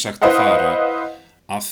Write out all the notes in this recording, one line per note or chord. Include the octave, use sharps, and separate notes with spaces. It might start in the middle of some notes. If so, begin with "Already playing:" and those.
E4 B4 C5 D#5 F5 F#5